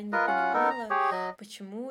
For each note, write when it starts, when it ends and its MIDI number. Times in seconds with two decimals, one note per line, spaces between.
0.13 0.26 65
0.13 0.26 70
0.13 0.26 71
0.13 0.26 75
0.27 0.53 61
0.27 0.53 65
0.27 0.53 78
0.54 0.69 59
0.54 0.69 63
0.54 0.69 69
0.54 0.69 70
0.70 0.82 82
0.90 1.10 67
0.90 1.10 68
0.90 1.10 73
1.12 1.30 54
1.12 1.30 75